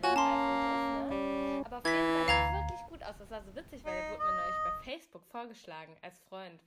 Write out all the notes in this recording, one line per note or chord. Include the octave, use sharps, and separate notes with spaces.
F4 F#4 C#5 F#5 G#5
A#3 C#4 A5 C6
G3
E3 E4 G#6 B6
D2 F5 A#5 G#6
D#4
D#5